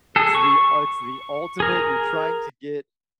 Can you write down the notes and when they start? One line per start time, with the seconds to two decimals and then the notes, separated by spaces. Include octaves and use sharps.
0.16 G#4 A4
0.35 C#6
1.60 G#4 A#4